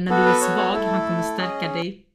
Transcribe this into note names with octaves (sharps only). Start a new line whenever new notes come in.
B3 F#4 A4
B4
C#5
C#5
A3 E4 A4
C#4 G#4 D#5